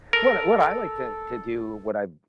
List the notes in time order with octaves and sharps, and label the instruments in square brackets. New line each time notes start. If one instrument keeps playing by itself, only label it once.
[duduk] A4 [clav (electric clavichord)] A#4